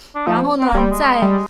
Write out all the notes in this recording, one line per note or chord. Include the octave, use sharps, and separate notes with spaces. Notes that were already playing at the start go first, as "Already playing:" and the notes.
D4
F3 D#4
C4
A#3
G3 C4
G#3
G3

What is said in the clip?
然后呢，在